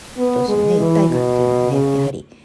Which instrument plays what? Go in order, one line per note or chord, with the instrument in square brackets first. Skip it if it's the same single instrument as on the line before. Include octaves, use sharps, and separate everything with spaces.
[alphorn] B3
G#3
E3
B2
C#3